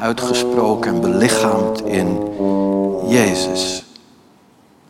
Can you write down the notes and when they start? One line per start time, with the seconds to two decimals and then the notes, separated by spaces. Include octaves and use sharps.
0.18 B2
0.73 A#2
1.26 A2
1.82 G#2
2.36 G2
2.90 F#2